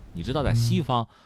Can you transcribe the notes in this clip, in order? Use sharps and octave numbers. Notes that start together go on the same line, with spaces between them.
C3
E2
C3
E2
A#2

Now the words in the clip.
你知道在西方